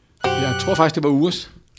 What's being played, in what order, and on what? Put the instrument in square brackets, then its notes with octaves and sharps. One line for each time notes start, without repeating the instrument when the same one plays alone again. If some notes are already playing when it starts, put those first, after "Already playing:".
[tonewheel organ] F#2 B2 F#3 [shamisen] F#4 C5 [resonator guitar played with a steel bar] G4 [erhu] F#6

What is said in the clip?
Jeg tror faktisk, det var Ures.